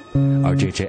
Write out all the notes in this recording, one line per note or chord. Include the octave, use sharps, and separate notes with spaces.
C#3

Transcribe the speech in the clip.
而 J.J.